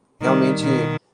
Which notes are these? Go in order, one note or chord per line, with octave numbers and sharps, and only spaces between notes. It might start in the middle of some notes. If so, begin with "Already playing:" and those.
D#3 G3
B2 D#3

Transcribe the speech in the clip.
realmente